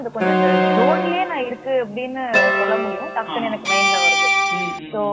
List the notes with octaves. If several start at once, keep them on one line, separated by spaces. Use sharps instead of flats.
F#3 D#4 C5
G3 C5 E5 A6 E7
G4 D6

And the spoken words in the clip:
அது கொஞ்சம் அந்த ஜோன்லயே நான் இருக்கு அப்படின்னு சொல்ல முடியும் டக்குன்னு. எனக்கு மைண்ட்ல வருது. சோ